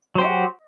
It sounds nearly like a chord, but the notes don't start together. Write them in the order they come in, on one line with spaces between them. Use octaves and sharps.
F#3 C5 G4 F#4